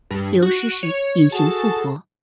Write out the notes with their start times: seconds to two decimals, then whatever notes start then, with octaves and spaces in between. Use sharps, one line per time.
0.10 G2
0.42 F#4
0.83 C#5
1.32 F#4 G#4 A4 A5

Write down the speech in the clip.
刘诗诗隐形富婆，